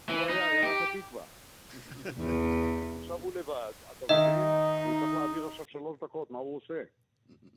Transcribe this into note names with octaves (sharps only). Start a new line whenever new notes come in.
E3
D#4
G4
E2
D#3 D#4 D#5 E5